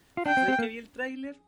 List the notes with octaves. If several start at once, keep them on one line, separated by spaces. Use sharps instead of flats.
F4
D4 G5
C4
C4
A#3